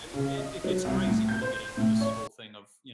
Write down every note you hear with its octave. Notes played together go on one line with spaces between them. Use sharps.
C#3
D#5
F#3
C2
A2
G6
C5
A2
C#5